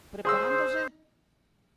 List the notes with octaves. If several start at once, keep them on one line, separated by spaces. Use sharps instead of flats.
G#4 C5 C6 E6